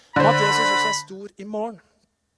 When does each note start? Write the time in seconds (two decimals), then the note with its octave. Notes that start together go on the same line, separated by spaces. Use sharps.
0.16 D3 C5 B5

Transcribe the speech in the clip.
med at Jesus også er stor i morgen.